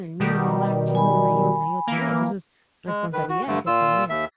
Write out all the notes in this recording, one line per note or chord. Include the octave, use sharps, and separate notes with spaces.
B2 D#3 G3
G#5 B5
E3 A#3
G#3
D#3 B4
F#4
G2 D3 A3
A#2 F4 E6
D#2 E5